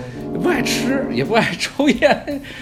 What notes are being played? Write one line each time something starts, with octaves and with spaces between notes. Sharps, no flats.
D2 G#3 A#3 C#4